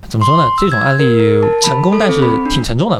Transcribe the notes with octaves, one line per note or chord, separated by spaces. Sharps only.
C6
E6
G#6
A#4
A#4
A5
B5
A4
C4
B5
D4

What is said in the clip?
怎么说呢？这种案例成功，但是挺沉重的。